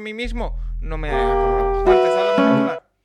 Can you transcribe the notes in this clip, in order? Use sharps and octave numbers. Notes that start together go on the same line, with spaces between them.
E1
A#3 G4
F#4 B4 E5
A3 C#4